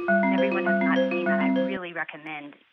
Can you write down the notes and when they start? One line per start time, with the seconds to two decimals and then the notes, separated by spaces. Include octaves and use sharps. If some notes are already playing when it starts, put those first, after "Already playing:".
Already playing: F4
0.08 G3
0.23 C4
0.38 C5
0.52 F4
0.66 G3
0.81 C4
0.96 C5
1.11 F4
1.26 G3
1.41 C4
1.56 C5